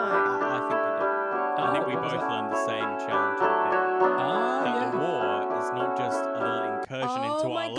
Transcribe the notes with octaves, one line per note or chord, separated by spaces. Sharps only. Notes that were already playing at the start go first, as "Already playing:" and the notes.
Already playing: G3 E4
D4 G4 B4
A3 D4 G4
A3 E4 A4
G3 D4 G4 B4
B3 D4 F#4 C#5
G3 C#4 G4 C#5
C#4 F#4 B4 D5
A3 C#4 E4
E4 A4 C#5
C#4 E4 A4
D4 G4 B4 D5
F#3 A3 E4 A4
D4 F#4 C#5 E5
F#3 B3 D4
E4 A4 E5
B3 D4 F#4 B4
B3 F#4 B4 E5
A3 C#4 F#4
A3 E4 B4 D5
C#4 F#4 A4
C#4 E4 A4 E5
G3 B3 E4